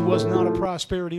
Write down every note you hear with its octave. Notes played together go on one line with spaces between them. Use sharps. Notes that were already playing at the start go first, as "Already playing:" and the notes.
Already playing: A2
A3
F3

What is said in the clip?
was not a prosperity